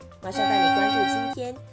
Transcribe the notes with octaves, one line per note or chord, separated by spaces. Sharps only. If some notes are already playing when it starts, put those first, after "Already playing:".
C#4 G5